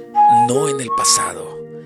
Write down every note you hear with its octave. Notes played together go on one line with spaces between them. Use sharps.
G#5
G#4
C#6